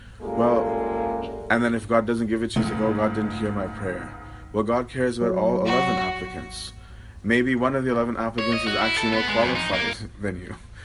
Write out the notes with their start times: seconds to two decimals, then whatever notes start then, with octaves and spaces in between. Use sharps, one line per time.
0.22 F#2 G3 G#3 A#3 F4 A4
2.56 C#2 G#2 A3
5.22 F#3
5.66 F#4
8.39 C#5
8.53 D#5
8.67 F#4
8.81 E4
8.98 A4
9.13 B3
9.28 G#3
9.42 F2
9.56 D#4
9.74 A#3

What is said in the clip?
Well, and then if God doesn't give it to you, it's like, oh, God didn't hear my prayer. Well, God cares about all 11 applicants. Maybe one of the 11 applicants is actually more qualified than you.